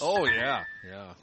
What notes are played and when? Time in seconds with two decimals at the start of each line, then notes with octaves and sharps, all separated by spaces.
0.16 G#6
0.27 A6
0.38 A#6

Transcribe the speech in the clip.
Oh yeah, yeah.